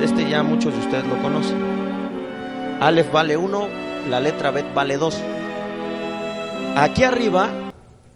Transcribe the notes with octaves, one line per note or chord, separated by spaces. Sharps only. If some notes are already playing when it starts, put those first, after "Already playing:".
Already playing: G3 A#3 C#4
G3 A#3 C#4 G5
D3 F#3 A3 C4 F#5
F#3 B3 D4 E5
E3 G#3 B3 D#5
E5
G3 C4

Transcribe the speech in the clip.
Este ya muchos de ustedes lo conocen. Aleph vale uno, la letra Bet vale dos. Aquí arriba,